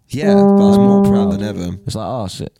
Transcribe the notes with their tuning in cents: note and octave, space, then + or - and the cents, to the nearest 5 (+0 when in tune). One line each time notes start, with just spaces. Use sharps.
G3 +25